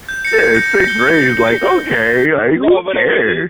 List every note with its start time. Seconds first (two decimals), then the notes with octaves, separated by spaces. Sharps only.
0.09 G6
0.25 A#6 C#7
0.39 G6
0.54 A#6 C#7
0.69 G6
0.85 C#7 G7
0.99 G6
1.14 C#7 G7